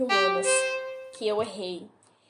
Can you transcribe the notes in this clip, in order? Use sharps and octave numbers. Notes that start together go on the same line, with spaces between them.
G4
C5